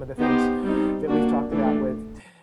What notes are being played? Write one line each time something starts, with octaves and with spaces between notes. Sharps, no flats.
B3 D#4 G4 C5
G3 C4 D#4
A#3 D4 F#4
E3 A3 D4